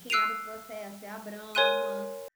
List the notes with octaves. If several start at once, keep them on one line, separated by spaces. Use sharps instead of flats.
E6 F#6 C7 D7 D#7 F7
A#4 C#5 G#5 C6 F#6 D#7